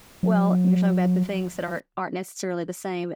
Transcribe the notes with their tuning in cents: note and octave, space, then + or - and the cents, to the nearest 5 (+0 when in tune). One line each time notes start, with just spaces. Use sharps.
F#3 -35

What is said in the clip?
Well, you're talking about the things that aren't aren't necessarily the same.